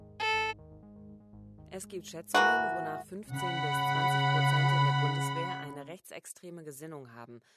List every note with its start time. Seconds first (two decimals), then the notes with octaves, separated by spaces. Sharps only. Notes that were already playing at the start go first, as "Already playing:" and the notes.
0.19 A4
2.34 E3 A#3 F#4
3.33 C#3 F#5 B5